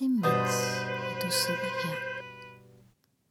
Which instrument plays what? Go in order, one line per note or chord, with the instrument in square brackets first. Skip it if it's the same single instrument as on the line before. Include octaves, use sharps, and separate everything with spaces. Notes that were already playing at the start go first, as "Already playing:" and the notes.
[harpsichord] G2 B2 [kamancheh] B4 [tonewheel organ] C5 [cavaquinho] D#5 A5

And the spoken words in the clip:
imens du sidder her